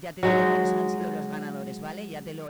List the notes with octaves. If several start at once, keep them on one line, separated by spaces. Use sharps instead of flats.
F#3 G#3 D#4